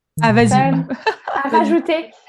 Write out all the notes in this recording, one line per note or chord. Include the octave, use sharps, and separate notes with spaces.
D#3
B2
A#2
C#3
E3